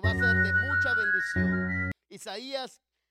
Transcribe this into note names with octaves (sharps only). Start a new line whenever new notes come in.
F#2 A#6
F#6
A#6
F#6
F6
F#6
G#6
A#6
F#2 A#6
F6
B6